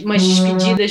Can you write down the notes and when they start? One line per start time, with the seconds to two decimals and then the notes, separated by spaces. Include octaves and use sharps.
0.15 F#3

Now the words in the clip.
umas despedidas